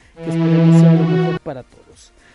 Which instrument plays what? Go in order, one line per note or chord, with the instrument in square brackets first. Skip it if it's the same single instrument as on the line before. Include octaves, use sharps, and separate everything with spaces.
[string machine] E3
F#4